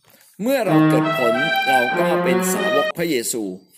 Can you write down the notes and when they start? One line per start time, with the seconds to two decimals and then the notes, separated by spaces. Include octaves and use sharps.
0.67 D#3
1.04 E5
1.35 G5
1.92 F3
2.24 F#3
2.56 D#5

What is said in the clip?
เมื่อเราเกิดผลเราก็เป็นสาวกพระเยซู